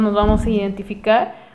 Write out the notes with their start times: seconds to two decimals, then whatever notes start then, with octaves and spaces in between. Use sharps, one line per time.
0.23 E4
0.28 D4
0.34 G3
0.39 A3
0.44 F#3